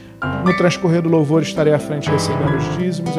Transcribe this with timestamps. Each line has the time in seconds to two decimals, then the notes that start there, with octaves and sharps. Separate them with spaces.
0.22 F#1 C4 F6
0.46 D6 A6 B6 C#7
2.06 G2 E3 G#3 D#4 E4
2.43 G#1 D3 F3 B5 G#6